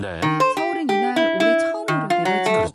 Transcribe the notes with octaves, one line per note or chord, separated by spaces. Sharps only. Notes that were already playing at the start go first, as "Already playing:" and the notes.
D#3
C5
G4
G4
E4
E4
D#3
F4
F#3
A3